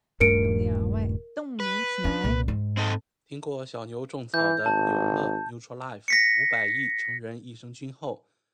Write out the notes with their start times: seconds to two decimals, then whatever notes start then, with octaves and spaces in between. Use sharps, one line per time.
0.20 D#1 G2 A3 A#4 C#7 D7
1.60 B4
2.04 C#4 D4
2.24 C2 A#2
2.48 G#2
2.77 C4 D#4 A4
4.34 E3 G6
4.66 G#1 A5
6.08 A#6 B6 C#7